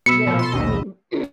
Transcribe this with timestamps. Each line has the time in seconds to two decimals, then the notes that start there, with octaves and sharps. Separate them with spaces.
0.06 B2 B5 E6 C#7
0.26 A#2 F3
0.39 A4 C6
0.52 A#1 D#2 D#5